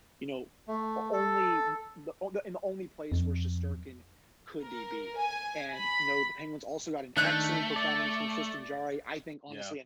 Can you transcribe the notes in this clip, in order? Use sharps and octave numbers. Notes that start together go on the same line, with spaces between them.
A3
A4
F2
A#4
G#5
B5
D#3 A3 D4 E5 F#6 G6
D5